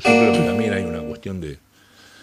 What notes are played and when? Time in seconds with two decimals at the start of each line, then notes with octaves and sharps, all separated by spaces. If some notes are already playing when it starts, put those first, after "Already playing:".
0.05 A#3 D4 F#4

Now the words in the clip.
Yo creo que también hay una cuestión de,